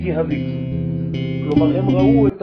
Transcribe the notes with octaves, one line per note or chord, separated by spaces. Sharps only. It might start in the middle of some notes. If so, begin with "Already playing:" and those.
Already playing: E2
C3
E2
C3
C3 D4
C4
D2 C#4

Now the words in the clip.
יהבית. כלומר, הם ראו את